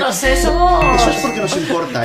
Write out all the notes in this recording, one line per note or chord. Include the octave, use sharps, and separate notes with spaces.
F#1 F4 A#6
D#3 E7